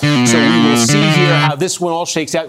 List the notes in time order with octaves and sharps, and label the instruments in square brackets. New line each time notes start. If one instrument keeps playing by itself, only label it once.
[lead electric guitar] D3
B2
A#2
D3
D#3
D3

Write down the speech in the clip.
So we will see here how this one all shakes out.